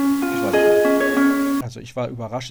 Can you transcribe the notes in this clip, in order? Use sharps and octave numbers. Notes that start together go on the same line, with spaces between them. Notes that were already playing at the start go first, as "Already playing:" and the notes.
Already playing: C#4
F4
G#4 D#5
C#4
C#5
C#4